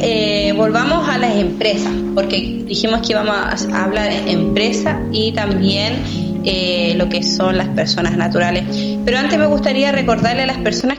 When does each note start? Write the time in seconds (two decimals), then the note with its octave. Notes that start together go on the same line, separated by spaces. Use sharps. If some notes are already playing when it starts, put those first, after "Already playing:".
Already playing: D#3 G3 A#3 D#4
0.44 D#3 G3 A#3 D#4
1.07 G#3 C#4 F4
1.70 G#3 C#4 F4
2.34 A#2 G3 A#3
2.96 A#2 G3 A#3
3.60 G#3 C4 D#4 G4 C#5
4.23 G#3 C4 D#4 G4 C#5
4.86 G2 D#3 A#3 C#4
5.50 G2 D#3 A#3 C#4
6.13 F3 G#3 C#4 F4
6.77 F3 G#3 C#4 F4
7.40 C#3 G#3 C4
8.03 C#3 G#3 C4
8.67 G#3 C#4 G#4 C#5
9.30 G#3 C#4 G#4 C#5
9.94 A#2 F3 A#3
10.56 A#2 F3 A#3